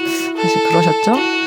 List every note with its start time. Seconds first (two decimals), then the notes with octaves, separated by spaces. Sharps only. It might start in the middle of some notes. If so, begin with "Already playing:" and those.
Already playing: E4 F#4
0.36 A4
1.14 E4 F#4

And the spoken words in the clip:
사실 그러셨죠.